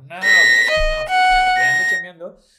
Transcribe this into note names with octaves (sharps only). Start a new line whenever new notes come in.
A#6 B6
D#5
F#5
A#6